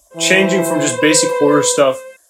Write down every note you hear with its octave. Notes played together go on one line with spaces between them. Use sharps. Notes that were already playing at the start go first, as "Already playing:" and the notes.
E3 C5
B4